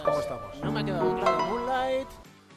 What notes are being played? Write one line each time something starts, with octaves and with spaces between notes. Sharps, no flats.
D5 D6
D2
F#3 A#3 F#4
C5 E5
B5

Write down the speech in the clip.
es- cómo estamos? No me ha quedado claro. Moonlight,